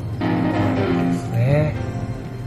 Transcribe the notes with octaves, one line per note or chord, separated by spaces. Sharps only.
G#2 F3 C4 D#4 F4
D#4
G#2 F3 C4 D#4 F4
G3 G4
F3 C4 F4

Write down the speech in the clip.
終わるわけですね。